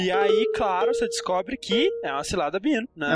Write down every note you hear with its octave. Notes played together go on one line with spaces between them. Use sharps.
A4
G#4
A4
A#4
A#4